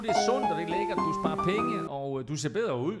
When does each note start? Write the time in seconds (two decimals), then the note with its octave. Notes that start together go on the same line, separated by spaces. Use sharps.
0.08 F5
0.15 G#3 F#5
0.43 G#3 G#5
0.70 F4 A5
0.97 G3 C6
1.25 G3
1.38 D6
1.52 E3
1.58 D#6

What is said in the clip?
Det er sundt, og det er lækkert. Du sparer penge, og du ser bedre ud.